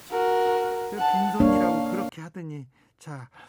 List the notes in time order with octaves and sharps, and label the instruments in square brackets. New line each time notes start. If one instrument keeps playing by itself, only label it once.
[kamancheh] F#4 A#4
F#5 A5
[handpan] A#3 D4 C#5 [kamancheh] F5